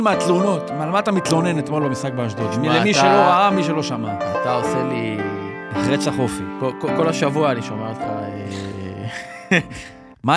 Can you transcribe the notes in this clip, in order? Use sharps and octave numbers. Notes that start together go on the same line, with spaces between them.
F3 A3 C4 D5
D5
F5
C5
C3 A3 D4 D5
C5
F3 A3 C4
D5
C5
D5
D3 F3 D4 D5
F5
D5
C5
A4
F3 A3 D4 A4
G4
D3 G3 D4
C3 G3 D4 D5
D3 A3 C4 F5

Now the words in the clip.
מהתלונות. על מה אתה מתלונן אתמול במשחק באשדוד? שמע, למי אתה- שלא ראה, מי שלא שמע. אתה עושה לי... רצח אופי. כל, כל, כל השבוע אני שומע אותך... אה, מה